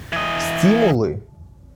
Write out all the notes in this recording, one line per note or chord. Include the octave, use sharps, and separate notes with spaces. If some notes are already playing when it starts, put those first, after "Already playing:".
E3 D#5